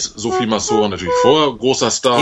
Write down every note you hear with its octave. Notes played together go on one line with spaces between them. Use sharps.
F#4
G#4
B4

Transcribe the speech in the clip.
Sophie Massot war natürlich vorher großer Star.